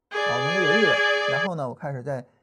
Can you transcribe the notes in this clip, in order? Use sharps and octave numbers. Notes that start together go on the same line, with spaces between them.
G#4 D5